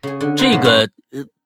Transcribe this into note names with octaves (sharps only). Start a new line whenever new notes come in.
C#3 G#4
D3
B3 D#4 B4 C5
G#2 B2 F3 F#3 A#3
C#4 A#4 B4 C#5 A5 C6